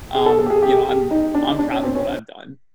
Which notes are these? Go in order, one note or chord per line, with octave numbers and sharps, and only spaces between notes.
G#4
A4
A4
G4
G#4
G4
D#4
D4
D4
C#4
C4
C#4